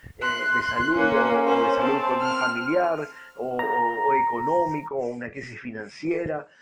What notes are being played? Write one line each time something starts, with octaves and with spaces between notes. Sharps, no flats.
C6 F#6
A#3 C#4
C#4 C5
C4 A5
F6
A#5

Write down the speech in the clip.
eh, de salud o, de salud con un familiar o, económico, o una crisis financiera,